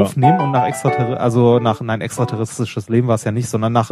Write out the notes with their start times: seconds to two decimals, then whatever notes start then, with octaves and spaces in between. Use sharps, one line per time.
0.23 E4 B4 F#5 A5
0.39 G5 B5
0.55 F#5 A5
0.71 E5 G5
0.87 D4 F#4 A4 D5 F#5
1.52 D4 A4
2.17 C#4 F#4 B4